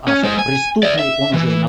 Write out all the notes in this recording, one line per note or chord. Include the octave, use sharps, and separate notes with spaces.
C#4
G#3 C5
G#5
D5 E5
E5
E3